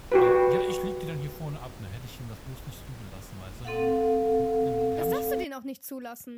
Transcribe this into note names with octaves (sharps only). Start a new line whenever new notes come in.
F#4 G4 B4
C4 A4 F5 F#5